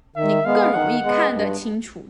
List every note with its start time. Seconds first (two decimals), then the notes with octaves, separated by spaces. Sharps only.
0.16 D#3 E5
0.45 G#3 B3 F5
0.74 D#3 F#5
1.04 G#3 B3
1.33 G2